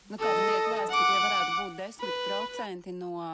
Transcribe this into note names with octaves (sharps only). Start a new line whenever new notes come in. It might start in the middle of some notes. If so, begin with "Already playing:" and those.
A4 D#5
F#5 D6
B4